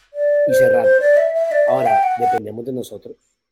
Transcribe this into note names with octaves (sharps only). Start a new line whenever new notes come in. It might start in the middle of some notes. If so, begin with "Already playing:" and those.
D5
C5
C5
D5
E5
E5
D5
E5
G5
F#5
F#5